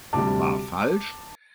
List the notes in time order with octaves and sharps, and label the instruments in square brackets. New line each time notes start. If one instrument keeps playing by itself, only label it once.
[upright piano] D2 C3 G3 A5 D6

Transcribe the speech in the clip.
war falsch.